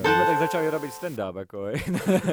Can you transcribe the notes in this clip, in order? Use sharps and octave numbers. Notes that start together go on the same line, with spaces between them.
A4 C5 F#5 A5